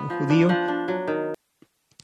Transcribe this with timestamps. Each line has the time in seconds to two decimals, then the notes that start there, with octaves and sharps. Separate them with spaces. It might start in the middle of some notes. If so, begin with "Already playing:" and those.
Already playing: B3
0.10 F3
0.30 D4
0.49 F3 F#5
0.68 D4
0.88 F#3
1.07 D#3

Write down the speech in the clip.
los judíos,